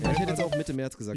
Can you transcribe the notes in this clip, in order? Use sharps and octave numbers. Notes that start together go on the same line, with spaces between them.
A1 A2 E3 A5
G5
F5
E5
D5